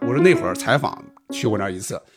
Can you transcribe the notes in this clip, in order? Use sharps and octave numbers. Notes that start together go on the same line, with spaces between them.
C#4
F4
E4
C#4
C#4
C4